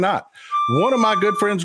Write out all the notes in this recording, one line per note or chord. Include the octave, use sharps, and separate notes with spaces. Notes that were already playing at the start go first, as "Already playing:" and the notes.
D6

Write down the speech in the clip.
not. One of my good friends